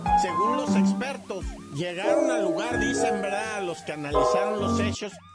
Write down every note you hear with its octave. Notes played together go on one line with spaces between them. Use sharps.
G#5
C6
D4
G3
D#4 E4 G#4 D5 G5
C#2 G#6
G#4 A#4 E5 F#5
G5
F#4 G#4 B4 D#5 G5 C6
F#1 A#3 D6